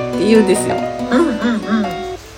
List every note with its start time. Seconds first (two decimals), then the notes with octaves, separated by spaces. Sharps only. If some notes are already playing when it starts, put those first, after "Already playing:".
Already playing: B2 D5
0.13 B3
0.35 F#3
0.56 B2 D#5
0.70 F5
0.78 B2 D#5
0.99 B3
1.20 D4
1.41 G#3
1.62 F#4
1.84 F#4 F5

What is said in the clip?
て言うんですよ。うんうんうん。